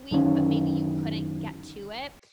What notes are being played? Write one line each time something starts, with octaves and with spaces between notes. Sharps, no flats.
F#2 D3 D#3 C#4